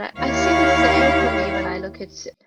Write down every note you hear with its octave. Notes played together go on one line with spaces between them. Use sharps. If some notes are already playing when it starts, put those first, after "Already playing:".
D#2 E4 G4 C#5 F5